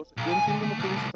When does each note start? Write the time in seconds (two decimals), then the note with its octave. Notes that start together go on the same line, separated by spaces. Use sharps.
0.17 B1
0.31 G#5
0.47 D3
0.63 A3
0.80 C2
0.96 C2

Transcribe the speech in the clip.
O sea, yo entiendo lo que dices.